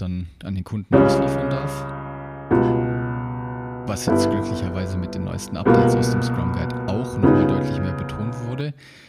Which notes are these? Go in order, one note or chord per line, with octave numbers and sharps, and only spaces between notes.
C#2 C#3 G3 C#4
C#2 B2 G3
G1 G2 G3 B3 E4
C#2 B2 G3 A#3
C#2 C#3 G3 B3 D#4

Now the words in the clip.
dann an den Kunden ausliefern darf was jetzt glücklicherweise mit den neuesten Updates aus dem Scrum Guide auch nochmal deutlich mehr betont wurde.